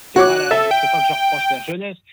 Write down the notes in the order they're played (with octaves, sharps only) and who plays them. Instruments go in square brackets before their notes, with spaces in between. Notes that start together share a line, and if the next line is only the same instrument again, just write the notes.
[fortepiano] F#4 C#5 D6 [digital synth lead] F#6
[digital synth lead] A4 [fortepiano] E5
[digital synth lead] G5